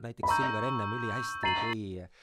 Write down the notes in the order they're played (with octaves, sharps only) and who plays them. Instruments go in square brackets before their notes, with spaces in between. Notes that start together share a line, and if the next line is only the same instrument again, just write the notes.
[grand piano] B5
[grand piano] A#5 [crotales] C#6 E6 G6
[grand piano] A#5 [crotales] A6 C7 D#7 F#7